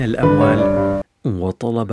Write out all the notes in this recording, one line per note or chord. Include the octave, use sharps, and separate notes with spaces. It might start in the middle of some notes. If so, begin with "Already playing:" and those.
D3 B4
G2 C#5
G2 D5
G2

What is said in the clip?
الأموال وطلب